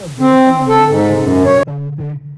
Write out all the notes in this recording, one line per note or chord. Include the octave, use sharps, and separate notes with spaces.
C4
A4
G#2
F#2
C#5